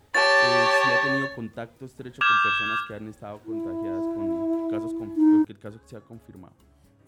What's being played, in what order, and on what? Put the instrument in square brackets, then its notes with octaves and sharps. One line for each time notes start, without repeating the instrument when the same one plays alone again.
[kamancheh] G4 A5 [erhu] C#5 [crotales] A6
[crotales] D6 F6 G6 G#6 E7 F7
[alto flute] E4
[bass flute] D#4